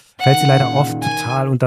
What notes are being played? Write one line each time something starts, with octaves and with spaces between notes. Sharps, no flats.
F#5
D#3
C#3
A#2
C#3
D#3
G#5